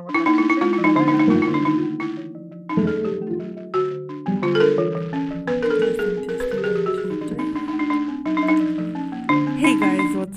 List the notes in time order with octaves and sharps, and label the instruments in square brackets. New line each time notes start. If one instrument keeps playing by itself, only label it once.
[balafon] D4
E4
A#3 D#4
E4
D4
E4
G#3 F4
E4
F3
D#4
D3 D4
D#4
A3
D#4
A3 F4
E4
D3
D4
D#3 D#4
A3
A3 E4
E3
F3
F3
C#4 D#4
G#4
F3 A4
G#4
E3 G4
A3
F#3
F#3
D3 F#4
D3
D4
B3
D3 F4
A4
D4 A#4
E3
E3
C#4
F3
B3 B4
D4 A#4
A4
B3 A#4
G3 G#4
C4
A#4
C4
B4
D3 A#4
G4
F3 G#4
G4
F#3 F#4
G#4
D#3
D#4
F3 D4
C4 D#4
A3 D4
D#4
A3
D4
A3 D4
C4
F#3 D#4
D4
F#3
D#4
F3
F3
C#4
A#3
D3 D4
C4
C#4 D#4
A#3 D4
F3 D4